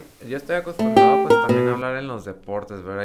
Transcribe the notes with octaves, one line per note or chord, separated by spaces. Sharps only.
A3
G4
A#4
B2